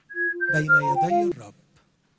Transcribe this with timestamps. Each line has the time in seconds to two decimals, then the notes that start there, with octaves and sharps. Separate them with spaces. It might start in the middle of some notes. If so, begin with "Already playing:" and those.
0.12 F4 G#6
0.31 F4
0.40 G6
0.50 C5
0.68 C5 F6
0.82 F4 A#5
0.96 G5
1.05 F4 F5